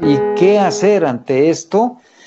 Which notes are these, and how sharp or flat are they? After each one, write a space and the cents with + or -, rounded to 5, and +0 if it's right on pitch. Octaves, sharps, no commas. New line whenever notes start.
G#3 +0 B3 +0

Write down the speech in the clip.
¿Y qué hacer ante esto?